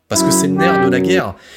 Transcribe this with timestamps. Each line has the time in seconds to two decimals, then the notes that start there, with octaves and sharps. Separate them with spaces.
0.13 F#2 F#3 E4
0.56 G4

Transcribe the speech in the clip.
Parce que c'est le nerf de la guerre.